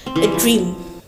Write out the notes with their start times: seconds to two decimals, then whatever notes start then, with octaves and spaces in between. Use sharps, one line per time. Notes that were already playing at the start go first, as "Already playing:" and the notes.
0.06 C4
0.16 E3
0.25 G3
0.34 F3